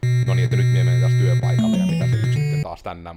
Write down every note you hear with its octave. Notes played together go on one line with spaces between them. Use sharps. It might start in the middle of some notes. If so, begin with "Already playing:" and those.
B2
B2
B2
B2
A3
F#3
E3
B2
A2
B2
D3